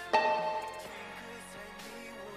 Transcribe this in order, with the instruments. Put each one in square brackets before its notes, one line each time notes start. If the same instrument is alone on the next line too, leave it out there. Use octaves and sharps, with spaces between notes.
[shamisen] D#5 A5